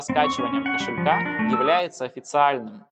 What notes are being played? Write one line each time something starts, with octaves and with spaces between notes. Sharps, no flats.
C4
C#6
C#4
C#4
F#5
G3
F3
A#4
D4
A3
E6
D#6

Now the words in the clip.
скачиванием кошелька, является официальным.